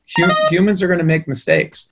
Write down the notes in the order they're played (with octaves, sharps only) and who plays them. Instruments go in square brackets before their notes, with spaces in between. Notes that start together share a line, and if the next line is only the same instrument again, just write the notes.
[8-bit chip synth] A#5
F5
D#5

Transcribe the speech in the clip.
hu- humans are going to make mistakes.